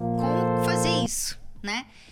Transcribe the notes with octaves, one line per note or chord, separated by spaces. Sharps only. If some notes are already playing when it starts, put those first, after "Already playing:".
Already playing: A#2 F3 A#3
A4 C5